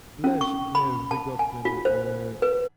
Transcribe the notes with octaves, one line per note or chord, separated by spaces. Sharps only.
C#4
C#6
B5
A5
G#5
F4
C5
B4